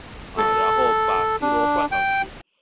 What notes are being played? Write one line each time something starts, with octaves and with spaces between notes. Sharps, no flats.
A4
D4
G5